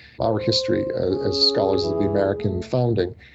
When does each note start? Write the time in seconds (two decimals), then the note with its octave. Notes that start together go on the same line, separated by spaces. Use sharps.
0.23 C5
1.09 C#4 G#4
1.82 E3
2.39 A3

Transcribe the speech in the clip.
our history as, as scholars of the American founding.